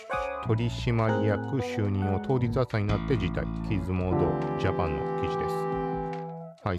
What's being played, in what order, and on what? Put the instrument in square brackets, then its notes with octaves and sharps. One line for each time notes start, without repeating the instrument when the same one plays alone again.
[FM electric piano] C5 C#5 F#5 G#5 D6 D#6
A#1
A2 C4 G#4 A#4 F#6
B3
G#3 F#5
G#1 A#2
[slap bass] A1
[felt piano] D2 D3 F3 [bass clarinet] E3 [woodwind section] C4 G4